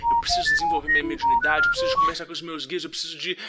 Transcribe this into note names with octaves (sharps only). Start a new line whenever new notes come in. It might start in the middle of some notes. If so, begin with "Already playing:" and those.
A#5
F5
A6
G#5
A#6
E4
A#5
F#6
F6
C5
C#6